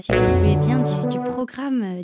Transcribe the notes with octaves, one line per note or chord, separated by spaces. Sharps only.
B1 A#2 F#3
F2
D3
B3